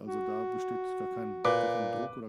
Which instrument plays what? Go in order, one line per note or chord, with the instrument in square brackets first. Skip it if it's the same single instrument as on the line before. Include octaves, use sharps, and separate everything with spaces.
[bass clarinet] F#4
[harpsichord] A#2 [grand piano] B4 D6